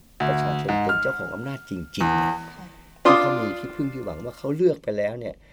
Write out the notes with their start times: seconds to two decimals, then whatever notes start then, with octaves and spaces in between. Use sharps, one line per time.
0.20 D2
0.69 G#2
0.89 F6
2.01 E2
3.05 D4 F4 C6 D6 D#6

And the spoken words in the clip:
ประชาชนเป็นเจ้าของอำนาจจริง ๆ เนี่ยค่ะที่เขามีที่พึ่งที่หวังว่าเขาเลือกไปแล้วเนี่ย